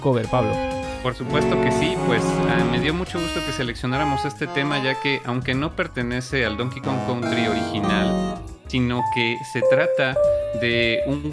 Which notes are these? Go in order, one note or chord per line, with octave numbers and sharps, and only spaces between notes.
C4 G#5
A#2 C#3 F#3 A3 A4
D#3 F3 F#3 G#3 C#4
D#4
G#4
F3
G#3
A4
C#4
G#2 E3 G#3 B3
A#2 D#3 E3 G#3 A#3 F5 G5
F#3 G4 D#5
A5
C5
D5